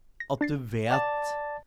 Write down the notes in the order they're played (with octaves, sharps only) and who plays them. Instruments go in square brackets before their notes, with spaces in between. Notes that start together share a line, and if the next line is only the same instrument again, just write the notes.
[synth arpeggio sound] A#6
D4 A6 C7
[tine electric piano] D5 A5 A6 [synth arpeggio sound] F#5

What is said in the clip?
at du vet